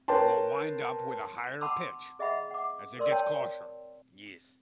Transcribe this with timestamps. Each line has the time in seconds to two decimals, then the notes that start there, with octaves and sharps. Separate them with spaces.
0.08 A#4 B4 C#5 G5 A5 C6
1.61 F#5 A5 B5 C6 D6 E6
2.19 G#4 D#5 E5 F#5 B5
2.51 F#5 D6
2.99 A#4 D5 C6 E6
3.10 C#5 G5 A5